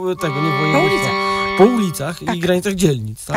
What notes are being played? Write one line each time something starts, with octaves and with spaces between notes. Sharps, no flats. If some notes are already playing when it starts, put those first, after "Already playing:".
G3 D5 C#6